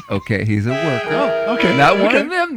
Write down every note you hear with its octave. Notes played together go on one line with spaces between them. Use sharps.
G#4 E5 G5
E3 A#4
E4 D5